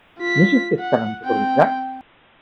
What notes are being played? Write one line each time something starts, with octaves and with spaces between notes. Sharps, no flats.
F4 B6
F#5
C4 G5